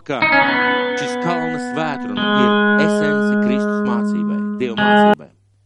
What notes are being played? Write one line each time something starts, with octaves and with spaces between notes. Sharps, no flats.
D#4
C#4
B3
G#3
G#3